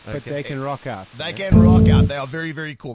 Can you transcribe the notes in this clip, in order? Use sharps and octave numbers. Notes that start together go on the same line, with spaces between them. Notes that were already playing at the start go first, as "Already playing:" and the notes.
A1 F#2 A3